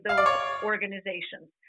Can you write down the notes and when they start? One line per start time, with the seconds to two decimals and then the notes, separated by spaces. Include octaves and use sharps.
0.09 F5
0.18 D5
0.26 C#5